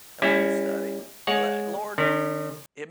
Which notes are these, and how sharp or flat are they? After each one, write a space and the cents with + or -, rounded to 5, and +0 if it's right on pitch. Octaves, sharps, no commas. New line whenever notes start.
G3 +40 C#4 +0 E4 +10
G#3 +0 C#5 +0 F#5 -25
D#3 -45 C#4 +20